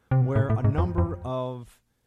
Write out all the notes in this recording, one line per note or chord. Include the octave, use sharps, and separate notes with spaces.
C3
B2
A2
A2
G#2
F2
F2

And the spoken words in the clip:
where a number of